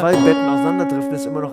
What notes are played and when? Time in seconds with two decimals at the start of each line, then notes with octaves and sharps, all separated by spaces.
0.13 C#4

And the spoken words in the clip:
zwei Betten auseinanderdriften, ist immer noch